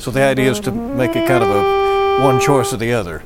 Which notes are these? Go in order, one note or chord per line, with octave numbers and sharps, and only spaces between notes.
G#3
G#3
G3
A#3
C#4
E4
E4
F4
G4
G4